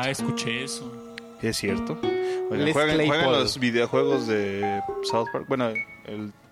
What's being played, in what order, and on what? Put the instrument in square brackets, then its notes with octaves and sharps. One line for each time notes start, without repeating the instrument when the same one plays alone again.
[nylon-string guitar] A#3
A#3
F#4
[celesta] A#4
D4
G5
G4
A#5
G#6
C#7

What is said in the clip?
Ah, escuché eso. Es cierto. Oigan, jueguen los videojuegos de South Park. Bueno, el